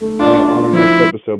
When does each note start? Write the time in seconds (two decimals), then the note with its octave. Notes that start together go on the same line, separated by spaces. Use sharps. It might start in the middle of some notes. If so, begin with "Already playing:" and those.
Already playing: A3
0.19 D4 F4
0.46 F4
0.73 F3 E4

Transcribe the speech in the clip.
uh, on our next episode.